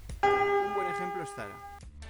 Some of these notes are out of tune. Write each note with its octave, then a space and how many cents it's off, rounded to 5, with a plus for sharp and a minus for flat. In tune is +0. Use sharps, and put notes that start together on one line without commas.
G4 +45